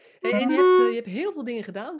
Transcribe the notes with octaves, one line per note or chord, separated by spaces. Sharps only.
F#4
G#3
B3
D#4
F#4